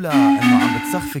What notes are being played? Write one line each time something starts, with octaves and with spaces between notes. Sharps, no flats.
C#4
B3
D4